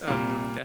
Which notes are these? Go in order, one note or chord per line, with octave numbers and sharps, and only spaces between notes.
A#2 G3 A#3